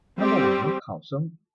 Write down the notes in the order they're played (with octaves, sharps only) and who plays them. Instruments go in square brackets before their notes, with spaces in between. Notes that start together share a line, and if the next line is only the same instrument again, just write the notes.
[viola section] G3 C4 G4